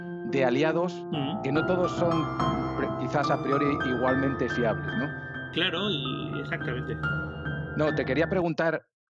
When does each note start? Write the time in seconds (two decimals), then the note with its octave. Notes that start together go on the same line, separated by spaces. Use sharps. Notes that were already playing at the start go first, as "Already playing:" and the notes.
Already playing: F3 G6
0.29 F3
0.71 F3
1.13 A#1
1.55 C2 F6
1.84 D6
1.97 C2
2.11 C6
2.40 C2 C6
2.82 C2
3.23 D#3 D6
3.52 D#6
3.66 F2
3.80 G6
4.08 F2 A6
4.50 G1 G6
4.88 G6
4.92 C3 A6
5.34 C3 G6
5.76 D2 F6
6.05 D#6
6.19 D2
6.33 F6
6.61 D#2 G6
7.03 F1 F6
7.45 F1 G6
7.87 D#2 A6